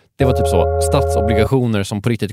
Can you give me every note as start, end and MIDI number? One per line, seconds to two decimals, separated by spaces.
0.20 1.46 40
0.20 1.46 68
0.20 1.46 73
0.20 1.46 77